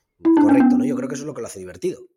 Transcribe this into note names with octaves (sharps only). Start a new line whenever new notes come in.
E4
D4
C#4
B3